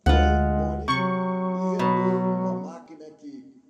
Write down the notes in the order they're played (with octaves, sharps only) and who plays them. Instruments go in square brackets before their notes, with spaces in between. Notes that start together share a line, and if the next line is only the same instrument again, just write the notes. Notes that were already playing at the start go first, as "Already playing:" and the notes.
[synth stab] D2 [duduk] G#3 [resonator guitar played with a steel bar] F4 F#5
[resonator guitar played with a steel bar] C3 [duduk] F#3 [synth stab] C#6
[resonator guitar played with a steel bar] B2